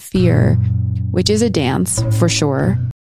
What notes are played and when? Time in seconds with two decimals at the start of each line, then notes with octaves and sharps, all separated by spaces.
0.15 F#2 A#2
1.98 A2 C#4
2.59 F#2 B2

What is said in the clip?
fear which is a dance for sure.